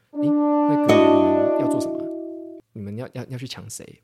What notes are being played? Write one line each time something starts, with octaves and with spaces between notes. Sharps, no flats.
D4
E4 F#4 D#5